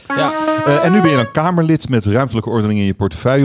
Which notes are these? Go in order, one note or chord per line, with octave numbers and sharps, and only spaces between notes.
C#4
D#4
D#4
E4
F#4
C#5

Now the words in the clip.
Ja. Eh, en nu ben je dan Kamerlid met ruimtelijke ordening in je portefeuille.